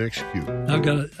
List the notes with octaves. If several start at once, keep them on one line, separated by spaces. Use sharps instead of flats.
G4 B4 C#5 F#5
B2
A#2 D3 G3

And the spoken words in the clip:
execute. I got.